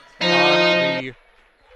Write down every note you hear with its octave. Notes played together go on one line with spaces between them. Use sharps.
F3 D#5 A#5